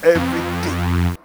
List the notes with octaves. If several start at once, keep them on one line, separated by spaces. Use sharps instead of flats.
F2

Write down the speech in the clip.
everything.